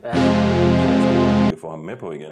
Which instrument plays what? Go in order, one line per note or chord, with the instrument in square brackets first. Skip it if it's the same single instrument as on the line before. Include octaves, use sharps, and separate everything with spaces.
[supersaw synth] F2 C3 F3 G#3